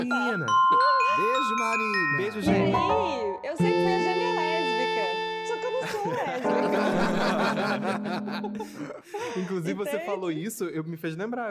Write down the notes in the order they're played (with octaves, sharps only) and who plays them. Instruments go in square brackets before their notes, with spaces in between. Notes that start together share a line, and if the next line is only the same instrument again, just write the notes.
[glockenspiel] F6
C6
F#6
D#7
E6
D7
D#7
A#6
[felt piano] B1 G3 D#4 F5 C#7
F5 F#5 B5 C6
C#5 F#5 A5 A#5 D#6
[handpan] F3 [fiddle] A4
[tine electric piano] G#3 B3 D4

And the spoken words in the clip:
Marina. Beijo, Marina. Beijo, E gêmea. aí, eu sempre fui a gêmea lésbica. Só que eu não sou lésbica. Inclusive, você falou isso, eu me fez lembrar.